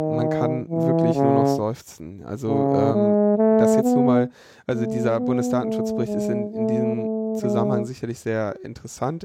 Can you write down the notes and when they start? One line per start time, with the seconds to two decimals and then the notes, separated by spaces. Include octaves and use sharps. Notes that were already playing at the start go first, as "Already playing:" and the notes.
Already playing: D#3
0.70 E3
1.14 C#3
2.49 C#3
2.93 G#3
3.38 A3
3.83 B3
4.72 A3
5.17 B3
5.61 A3
6.06 G#3
6.51 A3
6.96 A3
7.41 G#3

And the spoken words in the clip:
man kann wirklich nur noch seufzen. Also ähm, das jetzt nur mal, also dieser Bundesdatenschutzbericht ist in, in diesem Zusammenhang sicherlich sehr interessant.